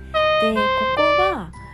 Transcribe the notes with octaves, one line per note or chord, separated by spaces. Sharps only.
D#5
C5
D5